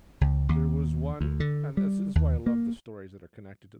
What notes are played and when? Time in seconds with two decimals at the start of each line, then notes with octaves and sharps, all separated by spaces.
0.21 C#2
0.49 D#2
1.21 D2
1.40 D3
1.77 G3
2.15 D#2
2.46 A#3